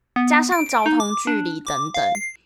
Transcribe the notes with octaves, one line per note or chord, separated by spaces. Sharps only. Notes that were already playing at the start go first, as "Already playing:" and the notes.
B3
D7
D#4
D6
D4
D6
F5
C7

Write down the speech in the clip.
加上交通距离等等，